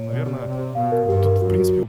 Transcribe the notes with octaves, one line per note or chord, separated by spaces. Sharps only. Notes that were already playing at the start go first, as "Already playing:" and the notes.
Already playing: C#5
B2 D5
G4
C3 D5
G4
B2 F5
A#4
G2 G4
A#4
F#2 F#4
F#4